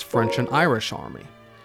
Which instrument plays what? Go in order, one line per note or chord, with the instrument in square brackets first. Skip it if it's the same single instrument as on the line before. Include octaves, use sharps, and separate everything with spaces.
[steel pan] F4 A#4 C#5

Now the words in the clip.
French and Irish army.